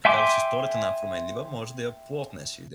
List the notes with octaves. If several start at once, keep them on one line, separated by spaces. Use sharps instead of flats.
E5 G5 G#5 C6 D6